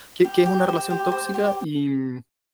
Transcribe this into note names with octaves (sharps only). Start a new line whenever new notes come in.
G4
G4
C5
G4
C5
G4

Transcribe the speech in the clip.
¿Qué, es una relación tóxica y,